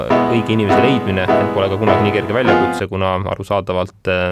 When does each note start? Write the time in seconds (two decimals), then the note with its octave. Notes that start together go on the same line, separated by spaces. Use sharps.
0.10 B2 G#3 B3 E4
0.69 B2 G#3 B3 E4
1.28 B2 G#3 B3 E4
1.87 B2 G#3 B3 E4
2.45 F3 B3 F4 G#4